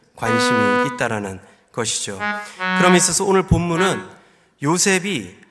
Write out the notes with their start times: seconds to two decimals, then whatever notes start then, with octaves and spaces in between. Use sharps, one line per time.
0.24 B3
2.19 G#3
2.59 F#3
3.75 F#3